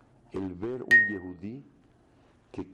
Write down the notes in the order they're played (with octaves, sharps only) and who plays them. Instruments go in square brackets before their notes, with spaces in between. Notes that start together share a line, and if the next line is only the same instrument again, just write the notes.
[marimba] A#6